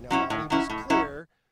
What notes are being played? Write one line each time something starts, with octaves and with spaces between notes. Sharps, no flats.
F#3 C#4 E4
A2
F#3 C#4 E4
A2
F#3 C#4 E4